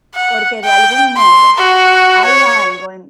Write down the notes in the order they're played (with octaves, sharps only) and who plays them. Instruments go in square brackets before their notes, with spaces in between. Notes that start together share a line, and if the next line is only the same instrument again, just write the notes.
[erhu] F#5
G5
C6
F#4
C#5